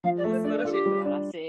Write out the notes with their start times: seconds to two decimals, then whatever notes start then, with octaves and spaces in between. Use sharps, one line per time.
0.04 F3 F5
0.18 D5
0.24 A3
0.32 C5
0.44 D4 D5
0.52 A4
0.58 B4
0.65 F4 A4
0.72 G4
0.86 G3
1.05 D4